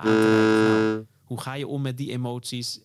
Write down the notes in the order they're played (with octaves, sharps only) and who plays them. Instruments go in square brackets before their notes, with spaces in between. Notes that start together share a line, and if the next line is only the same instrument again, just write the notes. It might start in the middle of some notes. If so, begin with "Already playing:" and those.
[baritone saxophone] A2